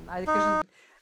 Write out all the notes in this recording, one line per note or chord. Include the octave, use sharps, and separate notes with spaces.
D#4